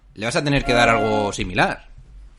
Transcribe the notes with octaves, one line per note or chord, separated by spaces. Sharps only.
C#4 F5